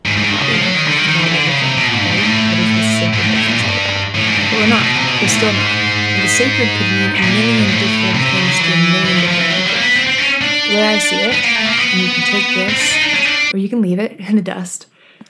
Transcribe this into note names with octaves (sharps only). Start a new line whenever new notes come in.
G#2
G#2
G2
C#3
F3
F#3
D#3
D3
D#3
D#3
E3
D3
C#3
C3
B2
A#2
G#2
G2
G#2
A2
G#2
A2
A2
A#2
G2
A2
G#2
G2
G#2
A2
B2
C3
B2
A#2
G#2
A2
G#2
A#2
G#2
A2
C3
C3
C#3
F#3
E3
E3
F3
F3
E3
F#3
G3
A#3
B3
C4
C4
C#4
D4
B3
A#3
A3
A#3
B3
C4
D4
D#4
D4
C#4
D4